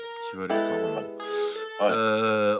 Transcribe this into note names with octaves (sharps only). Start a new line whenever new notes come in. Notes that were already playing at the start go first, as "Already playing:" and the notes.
Already playing: A#4
G#3 B3 E4 G4 A4
G#4
A4